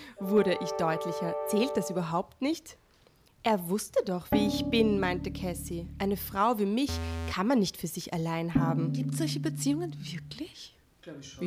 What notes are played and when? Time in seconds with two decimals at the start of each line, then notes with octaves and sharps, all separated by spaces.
0.18 G4 A4 D5
4.32 D1 B3 C#4 D4
6.89 E2
8.55 D3 A#3 C4 C#4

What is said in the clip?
wurde ich deutlicher. Zählt das überhaupt nicht? Er wusste doch, wie ich bin, meinte Cassie. Eine Frau wie mich kann man nicht für sich allein haben. Gibt es solche Beziehungen wirklich? Glaube ich schon.